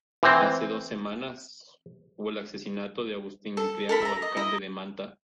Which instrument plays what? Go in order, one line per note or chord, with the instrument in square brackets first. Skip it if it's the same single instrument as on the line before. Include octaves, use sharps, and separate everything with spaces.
[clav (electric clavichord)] E3 C4
[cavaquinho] A4
A4 A#4 B5
E5 A#5
D#5
E4 D#5 A#5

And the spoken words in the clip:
Hace dos semanas hubo el asesinato de Agustín Intriago, alcalde de Manta,